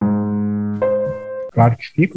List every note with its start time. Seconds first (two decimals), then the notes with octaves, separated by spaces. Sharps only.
0.01 G#2
0.82 C5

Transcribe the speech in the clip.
Claro que fica.